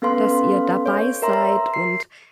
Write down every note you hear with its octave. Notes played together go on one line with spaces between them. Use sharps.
B3 C#4 A4 B4 F5 C6
C#5
A#4 E5 A#5 C6
C7